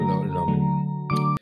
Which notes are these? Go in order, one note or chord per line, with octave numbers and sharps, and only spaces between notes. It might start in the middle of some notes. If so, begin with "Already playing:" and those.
Already playing: D3 F#3 A3 A#5
D3 F#3 A3
D3 F#3 A3 D6